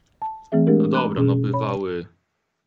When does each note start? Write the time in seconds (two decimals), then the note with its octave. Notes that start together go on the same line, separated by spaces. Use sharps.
0.22 A5
0.52 E3 A3 C4 G#4 E5
0.67 G#3 A3 D4 G4 A#4
0.95 A#5 B5 D6 F#6
1.17 B2 C#4 G#4
1.53 C#5 B5